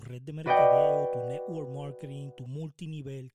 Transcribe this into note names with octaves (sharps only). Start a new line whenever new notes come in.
F#4 B4 D5 D#5 F#5 G5